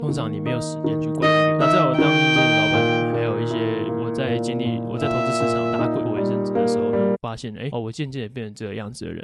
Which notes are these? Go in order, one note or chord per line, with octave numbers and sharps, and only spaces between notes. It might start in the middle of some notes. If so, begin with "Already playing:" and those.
Already playing: A#3
D#3
D#4
D#3
D#3 D#5
D#4 E5
D#3 G5
D#4
A#2
A#3
E4
A#3
A#2
A#2
A#2 E5
A#2
D#4
G3
A#3
G3